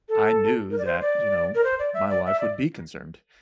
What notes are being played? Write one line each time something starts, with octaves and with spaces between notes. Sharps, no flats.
A4
A#4
D5
C5
D5
A#4
C5
D5
E5
D5
E5
D5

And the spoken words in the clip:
I knew that, you know, my wife would be concerned.